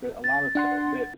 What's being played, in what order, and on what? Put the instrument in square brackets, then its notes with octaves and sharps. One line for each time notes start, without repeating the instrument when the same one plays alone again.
[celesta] A6
[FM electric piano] D4 F#5 C6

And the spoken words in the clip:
that a lot of t- that